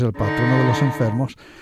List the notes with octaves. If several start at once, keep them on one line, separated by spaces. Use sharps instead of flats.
D3 D#4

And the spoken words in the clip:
el patrono de los enfermos